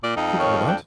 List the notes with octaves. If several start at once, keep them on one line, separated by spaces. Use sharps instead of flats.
A#2 D5
F2 D#4
D#3 C#5
D4 G5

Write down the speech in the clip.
goed onderbouwd.